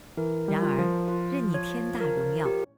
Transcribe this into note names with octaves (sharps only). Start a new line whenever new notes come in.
E3 A#4
G3
F4
F3
F4
C#5
A#4
G4